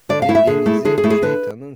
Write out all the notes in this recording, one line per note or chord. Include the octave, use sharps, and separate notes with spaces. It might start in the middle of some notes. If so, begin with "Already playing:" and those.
D3 D5
F5
A3 E4
E5
D3 G#4
A3 E4
D3 G#4
G#4
A3 E4
G#4
D3 B4